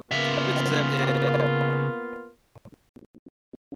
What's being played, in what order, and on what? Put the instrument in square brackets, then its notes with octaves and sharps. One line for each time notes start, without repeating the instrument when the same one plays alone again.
[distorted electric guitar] C#3 E5 [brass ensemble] A#3 B3 F4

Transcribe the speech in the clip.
Pois é, é...